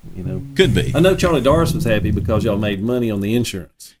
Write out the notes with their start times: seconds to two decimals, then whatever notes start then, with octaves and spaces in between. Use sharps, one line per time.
0.25 C#3
0.64 B1 F3
1.49 C#2 F#2 A#2 C#3
1.64 A2 D#3 F3
2.01 F2 A#2
2.34 G2 C#3 F3 F#3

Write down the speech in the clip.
You know, could be. I know Charlie Doris was happy because y'all made money on the insurance.